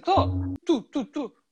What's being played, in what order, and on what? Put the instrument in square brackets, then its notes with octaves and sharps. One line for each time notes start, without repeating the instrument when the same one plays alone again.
[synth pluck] F#2